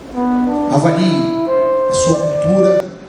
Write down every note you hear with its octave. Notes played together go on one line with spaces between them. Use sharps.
B3
D4
E4
C5
D5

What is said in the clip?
Avalie a sua cultura